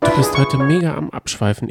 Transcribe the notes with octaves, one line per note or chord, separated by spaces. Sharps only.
D4 E4 F4 B4 D5
G#4
C#6
C#5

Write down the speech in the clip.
Du bist heute mega am Abschweifen.